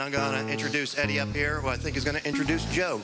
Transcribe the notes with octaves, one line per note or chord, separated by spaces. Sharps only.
A2
G#2
D#1
C#4
A1